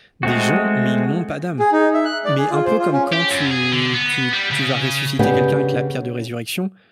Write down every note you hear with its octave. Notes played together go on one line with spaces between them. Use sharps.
G#3 A3 C4 F#4
G#4
D#4
E5
F#6
D5
G#4
F4
C5
F4
C#4
G4
F#2
G#4
D3
B3
G3
C#3
C#3 B3 D4 G4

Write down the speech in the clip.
des gens, mais ils n'ont pas d'âme. Mais un peu comme quand tu, tu, tu vas ressusciter quelqu'un avec la pierre de résurrection,